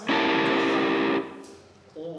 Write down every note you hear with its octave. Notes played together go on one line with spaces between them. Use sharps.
C#4 E4 G4 A#4 A5